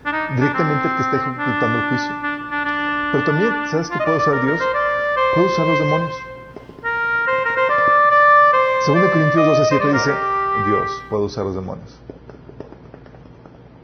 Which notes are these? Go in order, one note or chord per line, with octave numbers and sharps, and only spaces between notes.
D4
D#4
D4
C4
D4
D4
D4
D4
F4
D#5
D5
D5
A#4
A#4
C5
D5
C5
A#4
C5
A#4
C5
D5
D5
C5
D5
D#5
C5
D5
A#4
G4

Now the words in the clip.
directamente el que está ejecutando el juicio. Pero también, ¿sabes qué puede usar Dios? Puede usar los demonios. Según de Corintios 12, 7 dice, Dios puede usar los demonios.